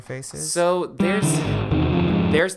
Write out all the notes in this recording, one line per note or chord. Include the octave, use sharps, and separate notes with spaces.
G3
D3 E3
G#1
E2 C3 D#3
G1 F2 F3
F2 G#2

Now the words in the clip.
faces? So there's there's